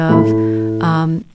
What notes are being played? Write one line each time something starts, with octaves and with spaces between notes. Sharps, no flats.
A2 E4 B5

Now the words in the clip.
of um,